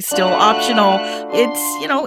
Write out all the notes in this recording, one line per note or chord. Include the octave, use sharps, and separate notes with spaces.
A3 D4 F4 F#4 F#6
B5
D4 C6